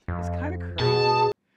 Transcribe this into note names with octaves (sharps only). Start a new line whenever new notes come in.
F2
B2 G#4 A5